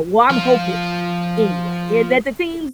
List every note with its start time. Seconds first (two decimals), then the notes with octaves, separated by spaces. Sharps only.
0.31 F3 F4